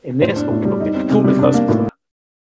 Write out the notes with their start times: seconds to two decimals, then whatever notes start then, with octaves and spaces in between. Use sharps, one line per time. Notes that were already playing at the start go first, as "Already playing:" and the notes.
0.22 A2 C5
0.36 D4
0.51 A2
0.65 G3
0.80 D#4
0.95 C4
1.10 C3
1.24 G3
1.39 D4
1.54 A#3
1.69 A2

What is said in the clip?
en esto que lo que tú me estás cobrando.